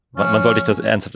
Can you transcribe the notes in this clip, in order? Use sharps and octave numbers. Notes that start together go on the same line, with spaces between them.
F3 C#4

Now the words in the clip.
wann sollte ich das ernsthaft